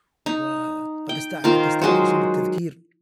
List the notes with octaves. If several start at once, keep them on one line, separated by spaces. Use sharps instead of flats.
D#4
G5
D#3 F4 A#4 C5
F#3 G#3 F#4 C5